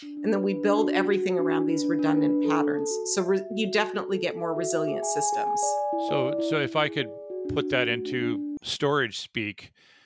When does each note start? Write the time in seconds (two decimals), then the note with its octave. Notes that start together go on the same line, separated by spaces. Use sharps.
0.02 D4
0.17 D4
0.32 B4
0.47 D4
0.63 D4
0.78 F#4
0.93 F#4
1.09 F#4
1.23 F#4
1.39 D4
1.54 D4
1.69 B4
1.84 D4
1.99 D4
2.15 B4
2.29 D4
2.45 A4
2.60 A4
2.75 A5
2.90 F#4
3.06 F#4
3.20 E5
3.36 E5
3.51 F#4
3.66 F#4
3.81 F#4
3.96 A4
4.12 A4
4.26 A4
4.42 E5
4.56 F#4
4.72 E5
4.87 G#4
5.03 G#5
5.17 G#5
5.32 G#4
5.47 G#5
5.63 D5
5.78 G#5
5.93 E4
6.09 D5
6.24 E4
6.38 E4
6.53 E4
6.68 E4
6.85 G#4
6.99 D5
7.14 G#4
7.30 F#4
7.45 D4
7.60 F#4
7.75 F#4
7.89 A3
8.05 D4
8.21 D4
8.36 D4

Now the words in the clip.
And then we build everything around these redundant patterns. So re- you definitely get more resilient systems. So, so if I could put that into storage speak,